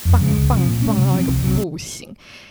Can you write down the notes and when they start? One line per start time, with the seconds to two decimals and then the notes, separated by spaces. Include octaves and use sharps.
0.05 F2
0.21 C#3 G#3
0.37 C#2
0.51 C3 F3
0.66 A#2
0.82 G#3 C#4
0.97 C3
1.12 F3 C4
1.28 C2
1.42 C3 F#3